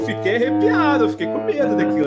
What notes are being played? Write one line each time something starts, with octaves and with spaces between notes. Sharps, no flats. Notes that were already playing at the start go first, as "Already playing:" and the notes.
Already playing: A2
G#2
A2
G#2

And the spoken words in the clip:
fiquei arrepiado, eu fiquei com medo daquilo